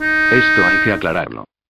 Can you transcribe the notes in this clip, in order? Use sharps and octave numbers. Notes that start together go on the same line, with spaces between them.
D#4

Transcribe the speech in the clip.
Esto hay que aclararlo.